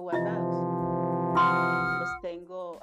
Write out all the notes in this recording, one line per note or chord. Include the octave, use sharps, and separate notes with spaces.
C3 E3 F3 F4 D#5 E5
F4 F#5 C6 D#6 F6